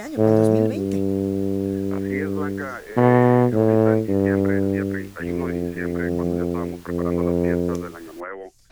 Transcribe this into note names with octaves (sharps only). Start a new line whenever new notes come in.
A2
G2
B2
A2
G2
F2
F2
F2